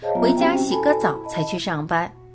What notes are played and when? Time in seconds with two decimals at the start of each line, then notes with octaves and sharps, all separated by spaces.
0.02 G#4 C5 C#5 D#5 F5 A5
0.15 F#3 B3 F4 E5 A#5
0.37 C4 C#4 F#4 G4 C5 G5
0.71 F#4 A4 G#5 A5 B5
1.24 D#5 A5 B5